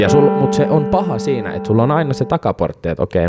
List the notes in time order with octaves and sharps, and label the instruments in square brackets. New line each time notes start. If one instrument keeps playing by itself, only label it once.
[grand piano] G3 A3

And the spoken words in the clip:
Ja sul, mut se on paha siinä, että sulla on aina se takaportti, että okei,